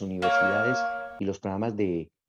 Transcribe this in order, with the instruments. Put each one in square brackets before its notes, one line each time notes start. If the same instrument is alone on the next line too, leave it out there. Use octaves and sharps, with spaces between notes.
[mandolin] A#3 C#5